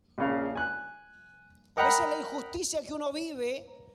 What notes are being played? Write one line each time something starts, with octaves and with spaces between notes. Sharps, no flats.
A#1 C#3 F5
G#5 F#6
A#4 D#5 F#5 G5 A#5 B5